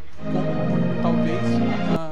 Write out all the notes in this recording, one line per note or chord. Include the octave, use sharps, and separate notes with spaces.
F2 D#3 G#3 C4 D#5
C3 F3 A#3 D#5
A#2 F3 A#3 D#5
A#2 A#3
F2 F3 G#3 C4 F5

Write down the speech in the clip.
como talvez